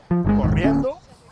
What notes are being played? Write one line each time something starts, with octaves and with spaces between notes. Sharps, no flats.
F3
G1 E3 G#3
A#1 F2 G#2 D#3
D1 D2 C#4